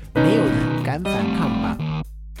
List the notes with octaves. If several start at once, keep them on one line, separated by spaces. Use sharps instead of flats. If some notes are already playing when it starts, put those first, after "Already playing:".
B2 D#3 C#4 D#4 B4
G3 D#5
A3 C4
D#2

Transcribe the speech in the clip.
没有人敢反抗吧。